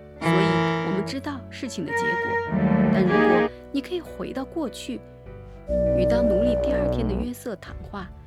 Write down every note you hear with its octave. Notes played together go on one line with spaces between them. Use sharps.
E3 A#4
A#4
D#2 F#3 G3 A3
A#3 D#4 G4 G#4
B1 D5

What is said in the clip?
所以我们知道事情的结果。但如果你可以回到过去，与当奴隶第二天的约瑟谈话，